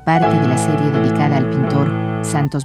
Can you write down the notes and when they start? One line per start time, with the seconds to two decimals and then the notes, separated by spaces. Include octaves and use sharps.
0.15 F#5
0.22 A2 E3 E5 G#5
0.94 A2 E3
1.63 A2 E3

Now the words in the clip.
parte de la serie dedicada al pintor Santos